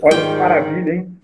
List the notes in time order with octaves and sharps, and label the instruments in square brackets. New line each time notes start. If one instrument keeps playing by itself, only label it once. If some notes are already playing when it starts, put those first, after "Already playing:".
[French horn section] G#2 [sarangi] D#3 [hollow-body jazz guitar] G3 F4 [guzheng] G5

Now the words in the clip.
Olha que maravilha, hein?